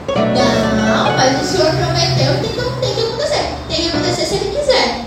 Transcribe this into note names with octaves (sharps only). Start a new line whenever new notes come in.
C#5
B2 F#3 A3 D4 D5
C#5
E5
D5
F#5
E5
G#5
F#5
B2 F#3 B3 D4